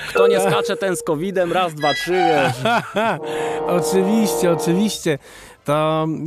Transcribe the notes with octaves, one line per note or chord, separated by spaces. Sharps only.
A#4 B4
G#6 B6
F#5 G5
F2 A#2 D3 D#3 F3 A#4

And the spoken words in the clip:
kto nie skacze, ten z covidem, raz, dwa, trzy, wiesz. oczywiście, oczywiście. To